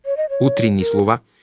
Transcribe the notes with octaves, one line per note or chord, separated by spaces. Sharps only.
C#5
D#5
C#5
A#4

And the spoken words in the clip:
утринни слова